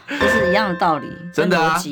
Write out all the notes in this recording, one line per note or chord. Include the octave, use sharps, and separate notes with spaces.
C5 A6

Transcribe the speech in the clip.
这是一样的道理，真的啊。